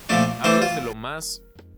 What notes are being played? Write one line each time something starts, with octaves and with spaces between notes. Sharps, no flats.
A#2 F3 A3 D4
E3 A3 D4 C5
F4